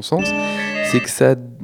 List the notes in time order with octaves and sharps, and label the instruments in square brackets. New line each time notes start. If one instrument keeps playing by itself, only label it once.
[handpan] G#3 D4 [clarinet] D5 [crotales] E7 G7
[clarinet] C#5 [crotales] A6 B6
[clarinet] D#5 [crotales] C7 F7
[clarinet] G4